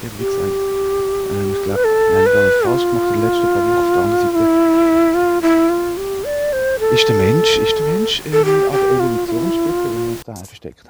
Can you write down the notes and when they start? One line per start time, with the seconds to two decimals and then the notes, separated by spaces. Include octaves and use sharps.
0.19 G4
1.75 B4
1.84 A4
2.26 B4
2.67 F4
4.32 F4
4.35 E4
5.14 F4
5.42 E4
5.69 F4
5.97 G4
6.25 D5
6.53 C5
6.79 A4
8.33 A4
8.45 G4
8.72 G4
9.00 F4
9.27 F4
9.31 E4
9.69 F4